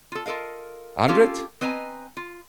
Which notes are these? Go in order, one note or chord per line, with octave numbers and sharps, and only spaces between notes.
F4 A4
F4 A4 A#4 D#5 F5
C4 C#4 F4 G4 A4 F5
C4 B4 D#5 G#5 A#5
F4